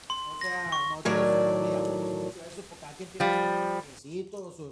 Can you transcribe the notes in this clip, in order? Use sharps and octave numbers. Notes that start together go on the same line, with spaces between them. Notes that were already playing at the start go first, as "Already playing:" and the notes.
C6
A#6
C#6
A2 D#3 F#3 A#4 D5
F3 G3